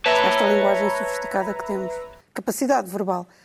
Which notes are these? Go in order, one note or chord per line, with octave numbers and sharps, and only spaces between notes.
B4 C#5 E5 A5 A#5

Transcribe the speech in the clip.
esta linguagem sofisticada que temos, capacidade verbal,